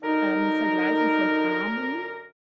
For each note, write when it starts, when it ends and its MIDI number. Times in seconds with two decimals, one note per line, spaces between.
0.03 2.29 42
0.03 2.29 50
0.03 1.66 63
0.03 2.29 70